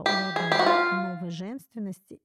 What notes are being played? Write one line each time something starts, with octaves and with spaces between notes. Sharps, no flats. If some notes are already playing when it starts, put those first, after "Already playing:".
G4
G#4
G4
F#4
F4